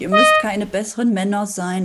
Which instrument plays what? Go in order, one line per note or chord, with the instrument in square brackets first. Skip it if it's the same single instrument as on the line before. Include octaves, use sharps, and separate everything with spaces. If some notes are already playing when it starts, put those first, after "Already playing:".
[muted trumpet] D#5